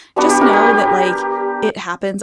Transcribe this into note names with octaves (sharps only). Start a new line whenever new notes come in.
G3 B3 D4 F#4
G4
F#4 A#4
G4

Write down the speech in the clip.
just know that like it happens.